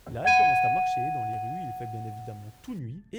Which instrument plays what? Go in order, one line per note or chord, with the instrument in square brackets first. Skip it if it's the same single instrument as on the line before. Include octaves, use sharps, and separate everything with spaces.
[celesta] F#5 G#6 D#7